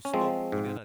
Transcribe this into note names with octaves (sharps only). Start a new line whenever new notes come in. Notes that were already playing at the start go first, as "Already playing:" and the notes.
C#4
F3 G#3 C4
G#2